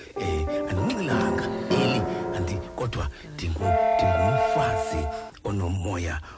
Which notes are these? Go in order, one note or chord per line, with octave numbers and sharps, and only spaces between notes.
G4
D4
A1
B1 F2 A2 C3
A#1 F#2 D3 F3 G#3
A3 F5